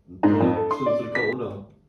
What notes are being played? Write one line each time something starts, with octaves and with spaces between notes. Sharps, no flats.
G#2
F2
A4
C6
D5
B6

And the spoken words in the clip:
to přesně co říkal Oda.